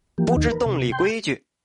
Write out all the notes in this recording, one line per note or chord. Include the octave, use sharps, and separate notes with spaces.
E3 F3 A#3 G4
D#2 D#3 D#4
A#4 B4
C3
G5 C6 G6